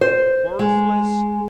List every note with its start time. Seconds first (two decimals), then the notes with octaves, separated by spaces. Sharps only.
0.01 C5
0.59 G#3